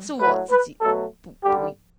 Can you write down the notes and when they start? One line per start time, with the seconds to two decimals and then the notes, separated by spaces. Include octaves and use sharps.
0.19 A2 F#3 A3 B4
0.51 B4
0.81 B2 F#3 A3 A4
1.44 D3 G3 G4